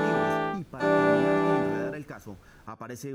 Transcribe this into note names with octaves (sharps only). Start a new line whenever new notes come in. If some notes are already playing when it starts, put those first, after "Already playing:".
Already playing: E3 A3 D4
G4
E3 G3 D4
G4